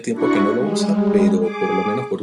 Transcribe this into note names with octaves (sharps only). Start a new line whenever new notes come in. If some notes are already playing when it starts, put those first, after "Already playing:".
D4 E4 F#4 F#5 C#6
G3 G#3
G#4 D6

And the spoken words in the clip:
tiempo que no lo usa, pero por lo menos por